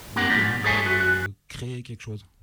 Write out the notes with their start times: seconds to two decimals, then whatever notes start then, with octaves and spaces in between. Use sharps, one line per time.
0.16 A#3 C4 D4 G4 A#4 F#5
0.30 G2 F3 G3
0.41 G#2
0.64 G#4 A4 C5 C#5 E5 G#5
0.86 F#4
1.00 F#4